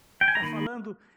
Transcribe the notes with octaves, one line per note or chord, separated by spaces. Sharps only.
G5
G#5
A#5
D#3 A#3 D#4 B5